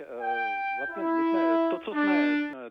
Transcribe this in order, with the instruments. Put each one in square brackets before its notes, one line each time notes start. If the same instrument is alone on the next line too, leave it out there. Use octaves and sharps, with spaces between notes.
[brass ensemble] G5
E4
D4